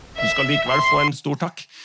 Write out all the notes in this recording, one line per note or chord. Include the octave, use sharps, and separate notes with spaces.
E5
C6